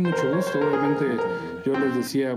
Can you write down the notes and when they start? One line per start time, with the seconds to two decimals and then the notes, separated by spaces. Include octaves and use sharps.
0.05 C5
0.12 A#4
0.18 C5
0.33 C#5
0.47 C5
0.61 A#4
0.73 G#4
0.85 A#4
1.18 A#4
1.74 C4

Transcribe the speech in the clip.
mucho gusto, obviamente yo les decía,